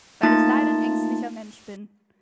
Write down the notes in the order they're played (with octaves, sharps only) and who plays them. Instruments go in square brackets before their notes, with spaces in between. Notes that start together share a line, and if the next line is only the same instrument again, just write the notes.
[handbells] A3 A#3 D#4 F4 A5 A6